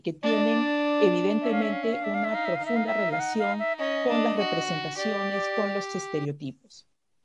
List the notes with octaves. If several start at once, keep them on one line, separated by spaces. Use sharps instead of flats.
D4 D5
D#5
D5
C#4 E5
F5
E5
F5
E5
F5
D4 E5
F5
E5
D#4 F5
E5
D#4 F5
E5
F5
E5
F5
F#5
F5
E5
C#4 D#5
D4
F#4
G4 D5